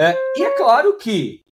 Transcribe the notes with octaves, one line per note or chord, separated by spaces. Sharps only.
C5
C#5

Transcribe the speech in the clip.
É, e é claro que.